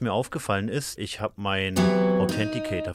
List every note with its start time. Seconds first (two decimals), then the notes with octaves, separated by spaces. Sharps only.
1.76 C3 E3 F#3 B3 F#4
2.29 D#4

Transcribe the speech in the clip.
mir aufgefallen ist? Ich habe meinen Authenticator